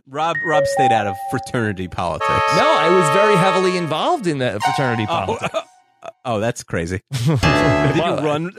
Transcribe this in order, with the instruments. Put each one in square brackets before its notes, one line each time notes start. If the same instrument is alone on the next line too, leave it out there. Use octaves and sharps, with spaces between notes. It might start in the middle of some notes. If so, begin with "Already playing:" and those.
[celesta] A#6
C#5
G5
[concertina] A4 C#5 D#5
[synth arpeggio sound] F#5 G5 A#5 C6
[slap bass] D2 [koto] B2 G#4 A5 [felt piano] D3 C#4 D6 [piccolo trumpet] E5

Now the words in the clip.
Rob Rob stayed out of fraternity politics. No, I was very heavily involved in the fraternity politics. Oh, that's crazy. Did you run?